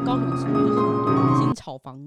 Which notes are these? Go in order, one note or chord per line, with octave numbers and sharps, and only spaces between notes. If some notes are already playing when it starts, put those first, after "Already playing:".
Already playing: C3 F3 A#3 C#4 D#6
D#6
D#6
A#2 G#3 C#4
D#6
C6 D#6
C3 D#3 F#3 C#4 D#6
C#6
C6